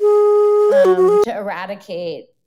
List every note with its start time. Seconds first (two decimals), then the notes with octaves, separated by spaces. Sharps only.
0.01 G#4
0.72 C#5
0.85 F#4
0.96 F#4
1.08 G#4